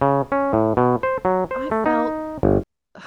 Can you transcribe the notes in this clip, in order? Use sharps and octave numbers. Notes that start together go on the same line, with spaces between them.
C#3
C#4
A2
B2
C5
F#3
C5
A3
D#4
G1